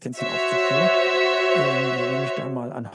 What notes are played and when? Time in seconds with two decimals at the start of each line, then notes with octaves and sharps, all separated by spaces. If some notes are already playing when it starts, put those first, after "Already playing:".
0.18 F#4 C5 C#5 E5